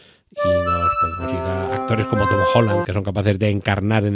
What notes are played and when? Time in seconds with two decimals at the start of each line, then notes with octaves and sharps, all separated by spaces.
0.38 D5
0.67 E6
1.17 C3
1.67 C4
2.15 C5
2.68 F3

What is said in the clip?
Y nos podemos ir a actores como Tom Holland, que son capaces de encarnar en